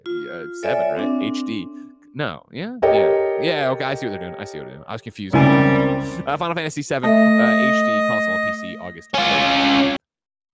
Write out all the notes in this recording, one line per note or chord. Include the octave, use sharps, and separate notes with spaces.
F4
A4 C#5 D5 E5 G#5
C4 D4
G4 A4 A#4 C#5 D#5 G5
C#2 G3 C4 E4 A#4 G#5
A3 A4 D#5 E5
C#4 F4